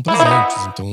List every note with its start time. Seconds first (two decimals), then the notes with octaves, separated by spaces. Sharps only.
0.08 E4
0.14 A#3
0.20 E4
0.25 D#4
0.31 B3